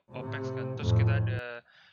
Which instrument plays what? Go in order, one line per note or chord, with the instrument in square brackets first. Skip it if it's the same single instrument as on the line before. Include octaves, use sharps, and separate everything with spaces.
[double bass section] A2 C3
F2 A2